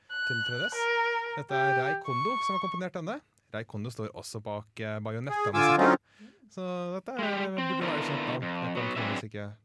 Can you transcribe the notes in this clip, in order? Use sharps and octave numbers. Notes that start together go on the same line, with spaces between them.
F#6
A#4
G4
C#6
G#4
D3 F4 G#5 D6 E6
D3 F#3 C4 C#4 D#4 F4
G#3 G4
C4
D3 B3 E4 F4 A4 A#4
F2
F#3 B3
F#3 C4 D4 G#4 B4 E5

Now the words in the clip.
til 3DS. Dette er Rei Kondo som har komponert denne. Rei Kondo står også bak eh, Bayonetta-musikken. Så dette er, eh, burde være kjent navn. Jeg kan fremdeles ikke